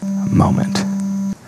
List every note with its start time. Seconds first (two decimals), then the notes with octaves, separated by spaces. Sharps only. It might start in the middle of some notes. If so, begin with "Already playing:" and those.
0.02 G3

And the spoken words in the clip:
moment.